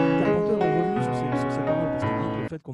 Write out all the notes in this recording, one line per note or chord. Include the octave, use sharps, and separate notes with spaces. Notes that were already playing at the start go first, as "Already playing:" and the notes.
Already playing: C#3 E3 C#4
G#3
F#4
B2
C#4
D#4
A2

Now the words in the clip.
Carpenter est revenu sur ses, sur ses paroles parce qu'il dit que le fait qu'on